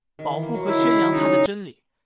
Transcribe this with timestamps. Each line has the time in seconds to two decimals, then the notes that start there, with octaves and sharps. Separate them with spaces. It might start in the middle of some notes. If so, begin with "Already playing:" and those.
0.19 D#3
0.31 E3
0.42 A#3
0.54 F#3
0.67 D#3 E4
0.78 C#3
0.90 D#3
1.02 F#3
1.14 C#3 D#4